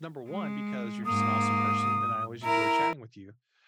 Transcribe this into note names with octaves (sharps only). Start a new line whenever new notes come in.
G#3
G#2 A#3 D#6
E4 A#4 A#5